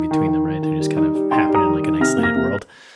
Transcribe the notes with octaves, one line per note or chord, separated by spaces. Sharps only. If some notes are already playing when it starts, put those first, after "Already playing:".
Already playing: D#4
D#3
D#3
D#3
D#3
G3
D#4
G3
D#4 G5 C6
G3
A#5 D#6
D#3
D#4
C3 F6 A#6
A#3
F6 A#6
C3